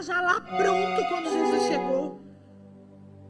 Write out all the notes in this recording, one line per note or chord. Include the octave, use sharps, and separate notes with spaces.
F#3 F5 F#5 D#6
B3 G4 G#4
F#3